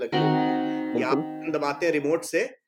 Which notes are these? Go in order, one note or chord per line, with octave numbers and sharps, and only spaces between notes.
D#3 C4 F#4 A#4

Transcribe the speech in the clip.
लगी होती है कि आप दबाते हैं रिमोट से